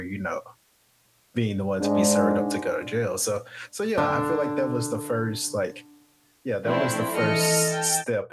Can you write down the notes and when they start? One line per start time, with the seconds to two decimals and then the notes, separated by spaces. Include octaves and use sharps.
1.80 G#2 G#3 D4
3.98 D3 D4
6.63 F3 A3 C4 D4 E4
7.14 E3 A4 D#5 F6 C#7
7.67 G5 A5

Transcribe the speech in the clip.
you know, being the one to be served up to go to jail. So so yeah, I feel like that was the first like yeah, that was the first step